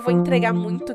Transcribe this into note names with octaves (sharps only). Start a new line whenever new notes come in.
F3